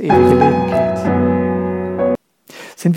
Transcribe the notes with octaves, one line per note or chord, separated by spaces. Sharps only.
F#2 F#3 B3 G#5
G#5
E5
F#2 F#3 B3
B3 C#5